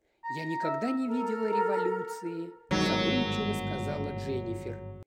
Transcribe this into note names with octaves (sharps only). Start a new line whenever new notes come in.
A#5
E5
A4 A#4 A#5
G1 G#2 D#3 F#3